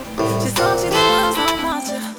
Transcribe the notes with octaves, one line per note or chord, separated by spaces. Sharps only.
C2 A2
A#2 C4 F#5
G4 A4 B4 C5
E4